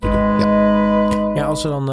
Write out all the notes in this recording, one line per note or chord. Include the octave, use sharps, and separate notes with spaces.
G#1 G#3 D#4 B4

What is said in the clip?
te doen. Ja. Ja, als we dan